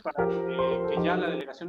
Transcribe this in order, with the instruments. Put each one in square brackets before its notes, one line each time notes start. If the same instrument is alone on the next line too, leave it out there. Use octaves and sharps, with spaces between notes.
[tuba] F3 [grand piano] G4 A#4
[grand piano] C5
A#4
A4
[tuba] F3 [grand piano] D#4 G4